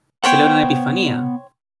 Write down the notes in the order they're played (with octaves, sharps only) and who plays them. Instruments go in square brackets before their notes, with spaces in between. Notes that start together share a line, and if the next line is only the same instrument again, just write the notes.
[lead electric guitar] B3 F#5 [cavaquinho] C5 C#5 G5